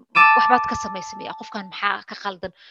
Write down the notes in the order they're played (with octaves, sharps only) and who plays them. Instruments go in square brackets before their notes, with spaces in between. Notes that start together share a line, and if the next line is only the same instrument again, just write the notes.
[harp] A5 D6 E6 D#7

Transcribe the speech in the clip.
waxbaad ka samaysamaya qofkan maxaa ka qaldan?